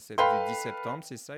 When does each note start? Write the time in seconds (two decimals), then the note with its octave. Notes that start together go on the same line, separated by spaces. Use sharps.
0.18 D#3 A4 B4 F5 G5 C6